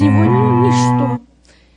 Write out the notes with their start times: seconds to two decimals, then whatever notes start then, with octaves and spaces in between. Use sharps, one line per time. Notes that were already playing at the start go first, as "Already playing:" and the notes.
Already playing: G#2
0.26 B2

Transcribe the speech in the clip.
него ну, ничто.